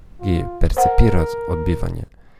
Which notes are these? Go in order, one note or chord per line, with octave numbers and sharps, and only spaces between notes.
F4
A#4 C5 F#5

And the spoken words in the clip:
ги перцепираат одбивање